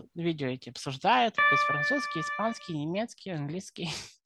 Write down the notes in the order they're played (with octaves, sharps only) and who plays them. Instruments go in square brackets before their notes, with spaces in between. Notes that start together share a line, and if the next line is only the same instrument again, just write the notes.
[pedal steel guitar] D5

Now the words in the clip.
видео эти обсуждают. То есть французский, испанский, немецкий, английский,